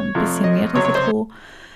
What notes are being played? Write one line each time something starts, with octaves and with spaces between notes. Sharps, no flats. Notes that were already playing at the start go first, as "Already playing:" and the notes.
Already playing: C#5
F2 C3 F3 A3
D#5
C#2 C3 F#3 C#5
C#5
C5